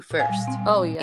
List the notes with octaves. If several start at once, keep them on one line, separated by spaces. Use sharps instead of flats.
A#2
F5 G#5
G3
C4
A#2